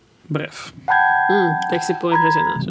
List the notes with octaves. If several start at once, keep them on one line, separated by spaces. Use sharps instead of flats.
F#5 G5 A5 B5 G6 G#6
A#5 B5 G#6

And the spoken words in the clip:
Bref. Hum, Fait que c'est pas impressionnant, ça.